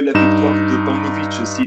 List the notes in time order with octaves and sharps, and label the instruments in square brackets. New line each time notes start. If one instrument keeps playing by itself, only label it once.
[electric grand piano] G2 D#4 E7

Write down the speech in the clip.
la victoire de Paunovic aussi